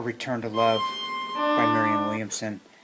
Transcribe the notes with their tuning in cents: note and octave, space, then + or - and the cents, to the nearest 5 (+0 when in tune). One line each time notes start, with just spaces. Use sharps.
C6 +10
D4 +20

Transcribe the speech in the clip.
Return to Love by Marianne Williamson.